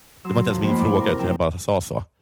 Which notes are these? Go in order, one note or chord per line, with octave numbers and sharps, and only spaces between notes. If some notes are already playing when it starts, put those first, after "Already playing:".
F#3 C6 E6
D3 F3 A#4
F2 A2 G#3 A#3 C5 B5
E4 A4 D5
C3 A#4
A2 F3 G5 E6